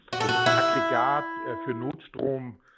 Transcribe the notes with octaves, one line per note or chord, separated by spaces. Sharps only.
F#4
A4
F#4
E4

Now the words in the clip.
Wir müssen Aggregat äh, für Notstrom,